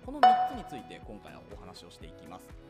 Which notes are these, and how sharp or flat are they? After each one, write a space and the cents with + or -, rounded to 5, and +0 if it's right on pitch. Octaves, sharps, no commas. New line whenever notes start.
F#5 +10